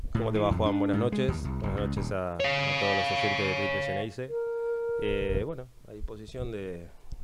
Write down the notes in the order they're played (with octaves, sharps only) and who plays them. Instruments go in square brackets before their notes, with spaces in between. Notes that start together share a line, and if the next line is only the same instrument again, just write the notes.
[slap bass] A2
E3
F2
D4
G#2
G#3
D#2
C2
F#1
C#2
D#1
[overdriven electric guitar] C#5 F5
[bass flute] A#4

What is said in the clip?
¿Cómo te va, Juan? Buenas noches. Buenas noches a, todos los oyentes de Triple Geneise. Eh, bueno, a disposición de,